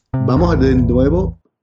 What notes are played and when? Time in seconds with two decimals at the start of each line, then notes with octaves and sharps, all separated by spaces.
0.14 C3
0.36 A1 E2